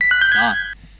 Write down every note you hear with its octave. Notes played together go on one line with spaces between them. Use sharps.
B6
F#6
G6
G#6